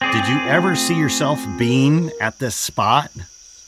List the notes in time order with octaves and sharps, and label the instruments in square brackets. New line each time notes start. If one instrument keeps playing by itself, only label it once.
[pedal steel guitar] C4 G#4 D5 [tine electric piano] G#6
[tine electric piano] A3 F4
A#4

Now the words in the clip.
Did you ever see yourself being at this spot